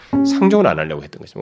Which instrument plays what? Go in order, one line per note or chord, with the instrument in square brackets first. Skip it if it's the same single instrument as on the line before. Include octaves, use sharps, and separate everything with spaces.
[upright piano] C#4